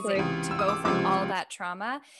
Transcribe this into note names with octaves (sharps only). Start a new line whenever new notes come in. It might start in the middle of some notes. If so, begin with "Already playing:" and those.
Already playing: C#6 D#6
C#2 C3 E3
E6
D#6
D6 E6
C#2 C3 F3 G#3 D6 E6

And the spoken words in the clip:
amazing to go from all that trauma